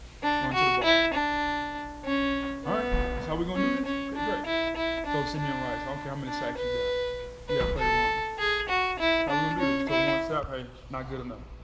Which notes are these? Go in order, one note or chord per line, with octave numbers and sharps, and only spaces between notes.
D4
F#4
E4
D4
C#4
B3
C#4
C#4
D4
E4
E4
D4
D4
D4
B4
B4
A4
G#4
F#4
E4
D4
C#4
E4